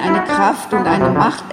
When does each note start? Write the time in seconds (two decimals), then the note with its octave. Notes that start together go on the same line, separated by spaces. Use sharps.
0.07 E4
0.15 F#4
0.29 D4
0.73 B3
0.87 E3
1.01 C3
1.15 D3